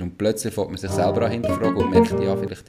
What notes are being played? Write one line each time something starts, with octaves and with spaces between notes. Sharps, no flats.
G2 D#3 G3
D#5
C#4 C#5
C#4 C#5
B3 B4
A#3 A#4
A#2 G3